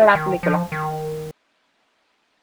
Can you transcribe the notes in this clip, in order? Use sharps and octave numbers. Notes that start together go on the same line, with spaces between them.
D#3
F3
D#3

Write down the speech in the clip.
la película.